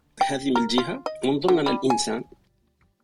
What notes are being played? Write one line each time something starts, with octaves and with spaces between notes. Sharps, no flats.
G5
A#4
F4
D#5
D3
G3
G#5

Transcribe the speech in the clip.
هذه من الجهة. ومن ضمن الإنسان